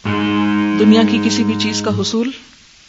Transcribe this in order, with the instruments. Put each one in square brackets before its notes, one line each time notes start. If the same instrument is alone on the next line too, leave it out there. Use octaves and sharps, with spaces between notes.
[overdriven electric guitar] G#2 G#3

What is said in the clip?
دنیا کی کسی بھی چیز کا حصول،